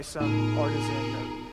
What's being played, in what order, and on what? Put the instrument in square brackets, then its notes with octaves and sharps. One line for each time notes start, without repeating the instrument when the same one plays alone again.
[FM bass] A2 [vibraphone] B3 F4 [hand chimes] D#4 [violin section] G#4 A#4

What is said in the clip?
some artisan or